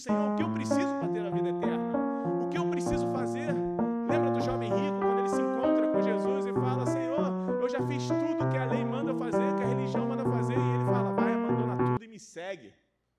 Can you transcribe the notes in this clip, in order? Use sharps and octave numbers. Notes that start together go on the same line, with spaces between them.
G#3
A2
C#4
F3
F3
A#3
C#4
F3
F3
A#2
A#2
F3
A#3
A#2
A#2
G3
G4
C4
D#4
G3
G4
B2
E4
F#3
B3
B2
E4
C3
A#3
E3
G3
C3
A#3
B2
B2
G3
A#3
B2
B2